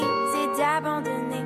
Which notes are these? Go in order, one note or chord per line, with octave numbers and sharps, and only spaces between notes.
C#5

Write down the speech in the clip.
et d'abandonner.